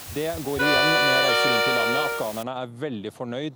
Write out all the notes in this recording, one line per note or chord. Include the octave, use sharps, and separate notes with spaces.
F#4 B4 D5
A#4